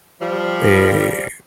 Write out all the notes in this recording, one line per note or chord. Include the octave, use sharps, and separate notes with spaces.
F3 G3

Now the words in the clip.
eh,